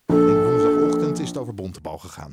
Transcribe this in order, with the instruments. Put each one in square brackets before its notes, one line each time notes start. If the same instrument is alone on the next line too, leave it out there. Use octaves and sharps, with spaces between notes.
[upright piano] A#1 [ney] A4